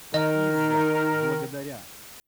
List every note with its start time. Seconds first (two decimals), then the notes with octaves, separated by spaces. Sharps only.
0.14 D#3 D#4 A#4 D#5